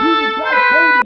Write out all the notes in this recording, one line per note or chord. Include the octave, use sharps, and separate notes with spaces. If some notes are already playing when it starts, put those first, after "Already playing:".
Already playing: A4
C5
B4